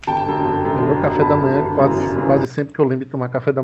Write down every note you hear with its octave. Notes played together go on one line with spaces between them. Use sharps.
G1 G5 A5
F#2 D3
G1
F#2 D3
G1
F#2 D3
G1 A5 B5
F#2 D3
G1
F#2 C#3 E3
G1
F#2 C#3 E3